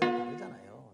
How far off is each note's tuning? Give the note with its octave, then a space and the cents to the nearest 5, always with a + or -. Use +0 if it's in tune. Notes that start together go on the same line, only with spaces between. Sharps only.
B3 -30 F4 +35